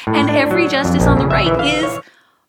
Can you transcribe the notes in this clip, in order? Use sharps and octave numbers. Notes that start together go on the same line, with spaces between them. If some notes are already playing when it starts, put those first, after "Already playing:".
A2
D4
F#3
F2
A#1
C#3
E5
E3
F5
C#5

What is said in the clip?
And every justice on the right is,